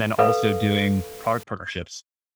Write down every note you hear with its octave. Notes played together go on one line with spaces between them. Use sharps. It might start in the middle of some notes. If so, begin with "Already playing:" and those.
A4 B4 F5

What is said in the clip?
then also doing product partnerships.